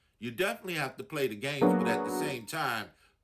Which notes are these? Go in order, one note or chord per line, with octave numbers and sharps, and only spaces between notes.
F#3 A#3 B3 D4 F#4 G#4